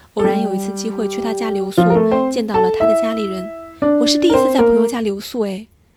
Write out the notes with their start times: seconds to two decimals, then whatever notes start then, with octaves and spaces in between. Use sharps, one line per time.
0.19 A4
0.24 G3 G4
1.77 F3 F4
1.90 A#4
1.95 A3 A4
2.11 C4 C5
2.54 A4 A5
2.80 E4 E5
3.82 D4 D5
4.30 A#4
4.33 C4 C5
4.59 A#3 A#4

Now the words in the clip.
偶然有一次机会去他家留宿，见到了他的家里人。我是第一次在朋友家留宿，诶，